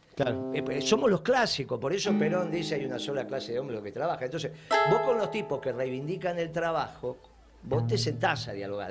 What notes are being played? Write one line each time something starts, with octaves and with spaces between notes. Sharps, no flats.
C3
G#3 D#4 F#4 G4 A4 G5
G#4 A4 E5
A#2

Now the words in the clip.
Claro. Eh, pues, somos los clásicos, por eso Perón dice hay una sola clase de hombres que trabaja. Entonces, vos con los tipos que reivindican el trabajo, vos te sentás a dialogar.